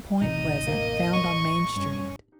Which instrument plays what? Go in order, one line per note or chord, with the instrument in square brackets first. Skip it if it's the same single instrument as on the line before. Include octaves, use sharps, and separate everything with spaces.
[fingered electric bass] A1 E2 C3 [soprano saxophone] D#4 [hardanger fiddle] D#5
[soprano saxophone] A#3
C#6
[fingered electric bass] G2 [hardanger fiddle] C#4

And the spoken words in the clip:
Point Pleasant, found on Main Street,